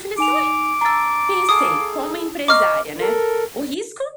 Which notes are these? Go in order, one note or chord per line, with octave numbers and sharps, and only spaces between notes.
D#4 G#5 D6 F7
D4 A#5 E6 A6
G#4 A4 F5 D#6
D#5 F5 A#5 C#6 D6 F6
A4 A#4